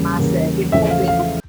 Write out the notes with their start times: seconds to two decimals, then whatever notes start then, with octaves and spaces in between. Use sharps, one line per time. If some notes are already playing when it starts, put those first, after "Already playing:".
Already playing: E2 C#3 G3 A#3
0.18 E2 C#3 G3 A#3
0.72 E2 C#3 F3 A3 E5
0.91 F5
1.08 F5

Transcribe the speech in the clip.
más eh, tiempo completo.